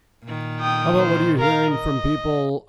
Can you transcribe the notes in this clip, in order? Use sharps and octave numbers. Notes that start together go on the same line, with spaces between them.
A#2 D#3
G5 D#6
C5
A#4 F5
D#5